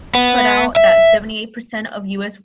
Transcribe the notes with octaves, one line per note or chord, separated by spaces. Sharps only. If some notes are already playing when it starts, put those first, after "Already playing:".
B3
E5